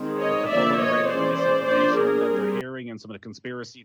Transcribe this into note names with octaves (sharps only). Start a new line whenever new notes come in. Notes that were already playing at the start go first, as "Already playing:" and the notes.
Already playing: D#3 G#3 C4
C#5 D#5
D3 F3 A#3 D5 E5
C#5 D#5
E3 G#3 C#4 C5 D5
C5 D5
F3 A#3 D4 C5 D5
G#4 A#4
G3 C4